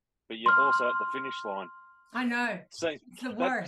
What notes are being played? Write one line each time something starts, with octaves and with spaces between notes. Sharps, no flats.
C6 F6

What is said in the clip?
but you're also at the finish line. I know. So It's the that, worst.